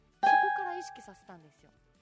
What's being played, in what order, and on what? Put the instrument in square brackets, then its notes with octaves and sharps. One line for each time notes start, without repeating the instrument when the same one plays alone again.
[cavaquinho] G5 G#5